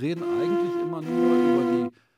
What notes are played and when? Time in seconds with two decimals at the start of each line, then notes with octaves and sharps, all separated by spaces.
0.22 F4
1.06 B3 F4